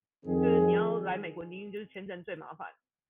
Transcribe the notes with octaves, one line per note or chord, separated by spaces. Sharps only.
F2 D#3 C4 G#4